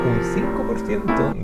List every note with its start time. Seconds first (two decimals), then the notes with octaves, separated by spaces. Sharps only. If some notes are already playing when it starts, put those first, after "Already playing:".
Already playing: E2 C3 F3 A#4
0.42 A2 G3 C4
1.08 A#2 A3 C4 E4